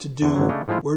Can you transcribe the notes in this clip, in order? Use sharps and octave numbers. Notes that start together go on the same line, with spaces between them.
E2 D3
G#1 D3 F#3
C#3 A3 D4 C#5 D#5
A2 F3 G#3 E4 F4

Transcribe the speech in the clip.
to do, where